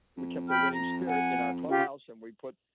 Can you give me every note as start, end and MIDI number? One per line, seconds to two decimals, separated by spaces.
0.17 1.67 41
0.49 0.68 79
0.49 0.68 83
0.49 0.68 89
0.71 0.95 82
1.07 1.49 78
1.07 1.49 80
1.68 1.82 49
1.68 1.82 65
1.68 1.82 67